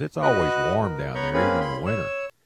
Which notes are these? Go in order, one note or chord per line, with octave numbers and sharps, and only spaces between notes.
F#4 B4 D#5 F#6
A#4
B3 C#5 A#5 B5 C#6 G6
A#3 C4 C#4 G#4 B4 B5
B5 C6
C#5 E6